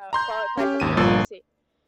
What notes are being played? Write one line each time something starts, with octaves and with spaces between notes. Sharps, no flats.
A#5 C6 G6
C#4 G4
G#1 D#2 D#7
G1 A#2 F3 F4 E6 A6